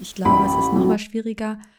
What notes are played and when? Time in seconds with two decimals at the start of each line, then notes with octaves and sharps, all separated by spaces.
0.25 A1 B5
0.72 A2 F#3